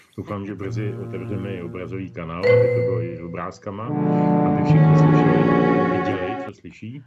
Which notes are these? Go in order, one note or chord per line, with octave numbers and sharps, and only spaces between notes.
A#2
A#2 B4 C5
B2 D3 F3 G#3
A#1 D#3 C#4 F#4